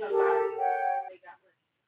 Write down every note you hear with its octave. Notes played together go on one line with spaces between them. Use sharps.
G4 A4 A#4
C#5 F#5 G5